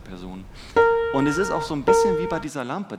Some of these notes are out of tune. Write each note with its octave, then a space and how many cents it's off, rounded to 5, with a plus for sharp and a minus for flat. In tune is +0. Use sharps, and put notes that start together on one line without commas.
A#4 -20
A#4 -30